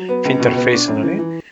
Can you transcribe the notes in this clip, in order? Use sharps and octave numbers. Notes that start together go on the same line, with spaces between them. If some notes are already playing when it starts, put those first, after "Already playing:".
Already playing: F#3
B3
C#2
B2
B3
D4
F#2
E3
E3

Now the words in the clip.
в интерфейса, нали?